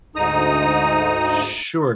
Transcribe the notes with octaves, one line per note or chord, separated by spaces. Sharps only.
D2 G#2 D#4 A#5 D#6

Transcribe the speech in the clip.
Sure.